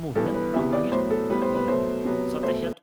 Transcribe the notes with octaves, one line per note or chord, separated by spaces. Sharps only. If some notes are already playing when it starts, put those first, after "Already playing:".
G2 E3 B3 A4
B4
E2 C3 E3 B3 E5
D5
A2 F#3 B3 C5
A4
A2 G3 B3 B4
C5
B4
B2 F#3 A3 C5
C3 F#3 B3
B2 A3 C5